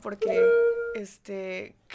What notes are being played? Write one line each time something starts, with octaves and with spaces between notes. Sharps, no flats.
A4
E5
A#4